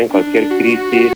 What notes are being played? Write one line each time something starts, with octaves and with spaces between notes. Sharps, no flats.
D4
F#4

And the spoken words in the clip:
en cualquier crisis,